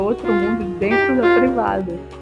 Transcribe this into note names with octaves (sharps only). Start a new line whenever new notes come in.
F4
G4
F4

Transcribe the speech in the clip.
outro mundo dentro da privada.